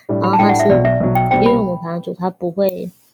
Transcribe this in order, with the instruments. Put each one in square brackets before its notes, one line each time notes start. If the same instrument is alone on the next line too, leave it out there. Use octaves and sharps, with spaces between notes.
[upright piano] A2 G3 D4
[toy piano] B5
A5
[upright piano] A2 G3 D4 [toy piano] G5
[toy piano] F#5
E5
[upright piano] B1 B2 F#3 [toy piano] D5
[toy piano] E5
[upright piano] B1 B2 F#3
[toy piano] G5
[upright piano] C2 B2 G3 C4 [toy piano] G5
[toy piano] B5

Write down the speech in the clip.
然后它是因为我们排湾族，它不会